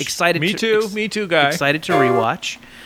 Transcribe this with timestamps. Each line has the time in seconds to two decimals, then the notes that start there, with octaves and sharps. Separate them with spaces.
1.91 F4 G4 C#5 D5 F5